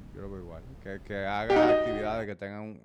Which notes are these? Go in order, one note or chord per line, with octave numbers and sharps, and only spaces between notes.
G4
D#4
F#4
D#5